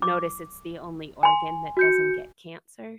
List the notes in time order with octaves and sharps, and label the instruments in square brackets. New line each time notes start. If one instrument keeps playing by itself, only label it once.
[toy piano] D6
G#5 C6
[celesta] F#4 G6 C#7